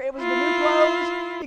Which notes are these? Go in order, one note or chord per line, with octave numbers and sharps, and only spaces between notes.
E4 F4